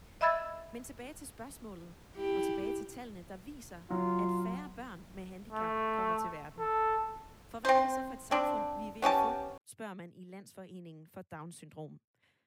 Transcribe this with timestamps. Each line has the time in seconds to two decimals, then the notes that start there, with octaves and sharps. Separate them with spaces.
0.21 D#5 E5 B5 E6 G#6 A6
2.16 E4 G4
3.90 F#3 F4
5.52 A3
6.59 A4
7.65 C4 C5
8.31 C4 D4
9.02 B3 C#4 G4 A5